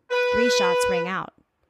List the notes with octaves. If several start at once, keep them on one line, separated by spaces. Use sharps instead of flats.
B4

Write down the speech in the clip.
Three shots rang out.